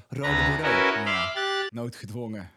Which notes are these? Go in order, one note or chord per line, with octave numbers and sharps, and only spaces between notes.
D2 B4 A#5
C#4 E4 F#4 A#4 B4 D#5
E5 B5 C6 D6 F6
G4 F#6 A6